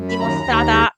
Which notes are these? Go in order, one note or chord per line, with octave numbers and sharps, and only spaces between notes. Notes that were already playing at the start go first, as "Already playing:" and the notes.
Already playing: F#2
B5
D#2 A#5
D#2
G#3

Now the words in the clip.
dimostrata